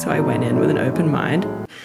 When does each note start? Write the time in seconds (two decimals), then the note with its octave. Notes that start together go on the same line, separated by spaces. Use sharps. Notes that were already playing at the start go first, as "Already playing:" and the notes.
Already playing: E2
0.11 B2 A3 D#4
0.32 G#2
0.52 F#3 A3 E4
0.73 G#2
0.93 E3 G#3
1.13 B1
1.34 A2 G#3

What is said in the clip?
So I went in with an open mind